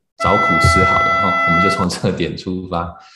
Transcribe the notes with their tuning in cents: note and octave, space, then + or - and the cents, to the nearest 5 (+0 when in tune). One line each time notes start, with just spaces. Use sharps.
C#4 -45 E5 +25